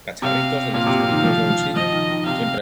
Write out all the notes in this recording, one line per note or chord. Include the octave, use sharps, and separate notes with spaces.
C3 F5
A#2 F5
C3
C3
D#3
F3
F3
F3 D#5
D#3
D#3
C3 F5